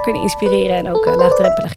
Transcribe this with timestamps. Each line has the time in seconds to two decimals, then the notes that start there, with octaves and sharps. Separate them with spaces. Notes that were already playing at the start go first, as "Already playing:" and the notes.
Already playing: D5 A5 B5
0.46 B4
0.95 A4
1.07 B4
1.19 C5
1.31 D5
1.44 E5